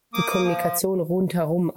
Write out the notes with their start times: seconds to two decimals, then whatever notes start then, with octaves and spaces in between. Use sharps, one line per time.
0.14 A#3 D6 D#6
0.42 F3